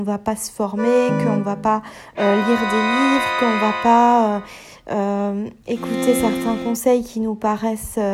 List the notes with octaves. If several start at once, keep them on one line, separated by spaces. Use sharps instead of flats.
B4 D5
D#3 G#3 C4
F4 C5 D#5 F#5 B5 D#6
F3 C4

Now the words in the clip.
ne va pas se former, qu'on ne va pas euh, lire des livres, qu'on ne va pas euh, euh, écouter certains conseils qui nous paraissent